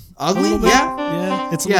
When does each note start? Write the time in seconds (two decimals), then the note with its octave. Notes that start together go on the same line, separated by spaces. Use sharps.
0.35 G4
0.66 C4
0.98 D4
1.29 C4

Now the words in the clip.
ugly. Yeah, yeah. It's a Yeah.